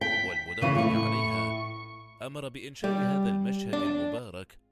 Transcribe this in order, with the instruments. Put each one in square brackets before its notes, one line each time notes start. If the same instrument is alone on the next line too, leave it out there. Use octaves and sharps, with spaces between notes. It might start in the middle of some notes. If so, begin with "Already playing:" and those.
[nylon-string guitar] G5 [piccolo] B6
[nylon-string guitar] C#3 E3 [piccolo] D#7
[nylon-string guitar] A2 E4 [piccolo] C#6
[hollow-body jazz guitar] G3
D4